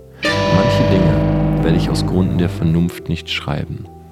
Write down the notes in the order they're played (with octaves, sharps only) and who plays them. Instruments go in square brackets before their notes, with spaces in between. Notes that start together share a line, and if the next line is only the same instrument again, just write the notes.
[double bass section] G#1 [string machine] G2 [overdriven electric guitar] D#3 B4 [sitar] D5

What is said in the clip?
Manche Dinge werde ich aus Gründen der Vernunft nicht schreiben.